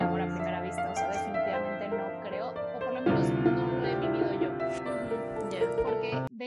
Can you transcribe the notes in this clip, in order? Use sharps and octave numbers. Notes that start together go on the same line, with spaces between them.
F2 D3 F3 F5
E5
F5
G5
G5
E5
C5
A#4
C5
D5
C5
D2 C3 E3 G3 F4
F4
G4
E4
F4
F4
E5
D5
A#4
A4
A#4
A#4
A4
C3